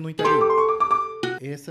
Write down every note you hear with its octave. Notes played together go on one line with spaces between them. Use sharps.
G#4
G4 A4 C6
D6
C6
C#6
D6
D6
D6
F#4